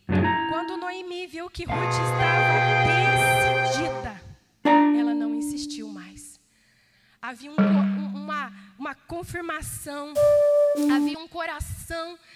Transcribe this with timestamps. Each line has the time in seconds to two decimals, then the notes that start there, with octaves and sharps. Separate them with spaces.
0.09 F#2 A2 C#3 F#3 D4 G#4
0.23 E4 A#5
1.70 B2 G#4 F5 A5
2.20 G5
3.07 C3
4.65 D4 D5 A#5
7.58 G3
10.16 D5
10.76 D4